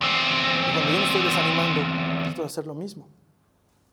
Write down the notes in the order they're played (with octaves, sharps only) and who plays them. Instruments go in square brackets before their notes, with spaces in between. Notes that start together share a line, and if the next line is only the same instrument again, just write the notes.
[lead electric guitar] E2 C4